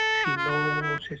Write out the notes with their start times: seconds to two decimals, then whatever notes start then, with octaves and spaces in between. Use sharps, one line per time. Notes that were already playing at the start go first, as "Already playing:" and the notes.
Already playing: A4
0.24 F#4
0.37 F4
0.50 F#4
0.82 E4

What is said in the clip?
si no